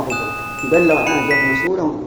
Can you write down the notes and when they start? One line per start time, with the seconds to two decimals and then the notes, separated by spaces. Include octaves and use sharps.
0.10 G#5 D#6 F#6 E7
0.59 E7
0.74 E7
0.91 D#7
1.06 B5 F#6 C#7
1.31 B6